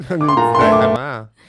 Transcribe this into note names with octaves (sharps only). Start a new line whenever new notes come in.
D6
C6
A#2 A#5
C6
A3
D6